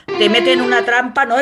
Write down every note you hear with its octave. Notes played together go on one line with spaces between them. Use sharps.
G4
F4
E4
F4
A4
G4